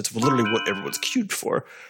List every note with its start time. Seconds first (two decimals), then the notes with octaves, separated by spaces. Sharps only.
0.21 D4 F5 B5 C6 E6 C#7
0.44 F#6 G6 D7 D#7 F#7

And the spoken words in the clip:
It's literally what everyone's queued for.